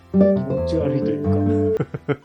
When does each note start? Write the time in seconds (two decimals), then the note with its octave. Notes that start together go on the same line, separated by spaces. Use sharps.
0.14 G3
0.21 D5
0.36 C3
0.50 C5
0.57 E2
0.80 D3
1.02 A3
1.24 G2
1.46 A3